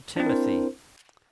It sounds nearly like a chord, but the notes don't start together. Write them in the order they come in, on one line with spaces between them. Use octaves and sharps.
D4 C4 E4 A#4 C5